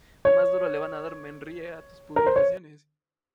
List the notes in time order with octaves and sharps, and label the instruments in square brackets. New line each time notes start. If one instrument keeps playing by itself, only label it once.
[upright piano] C#5
A#4
C5
C#5